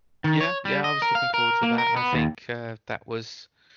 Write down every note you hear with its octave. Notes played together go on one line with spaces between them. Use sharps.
D#3
C#5
G3
D#5
A#4
F5
A#4
A#3
A#4
B3
D#2